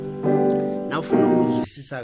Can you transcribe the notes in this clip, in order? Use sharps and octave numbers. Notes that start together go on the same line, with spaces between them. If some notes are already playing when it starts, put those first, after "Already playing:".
Already playing: D3 G3 B3
D3 G3 B3 D4 G4
B2 F#3 A#3 D#4 G4